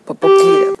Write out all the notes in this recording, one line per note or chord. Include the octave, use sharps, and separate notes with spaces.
G4